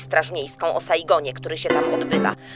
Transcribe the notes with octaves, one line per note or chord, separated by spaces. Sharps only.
B3 C4 D4 F4 B4
G3 C#4 F4 F#4 A4 C5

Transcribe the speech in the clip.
Straż Miejską o Saigonie, który się tam odbywa,